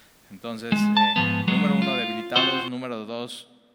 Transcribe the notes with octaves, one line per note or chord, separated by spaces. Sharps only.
G#3
A5
G#2 F3 B3
F#3 G#3 B3
F4
C4 F4 F#4 C5